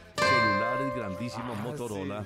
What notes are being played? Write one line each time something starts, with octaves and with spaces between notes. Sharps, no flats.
C5 D5